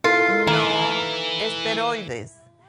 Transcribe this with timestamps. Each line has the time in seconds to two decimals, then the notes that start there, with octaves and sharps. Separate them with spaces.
0.04 E4 F4 A4 A#4
0.47 D#3 A#3 E4 B4